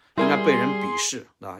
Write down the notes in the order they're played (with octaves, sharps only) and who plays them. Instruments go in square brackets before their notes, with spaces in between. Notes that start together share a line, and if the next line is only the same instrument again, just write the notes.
[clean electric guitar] G3 [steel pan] E4 A#4 G#5 [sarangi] G#4 [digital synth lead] C6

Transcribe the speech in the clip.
应该被人鄙视啊！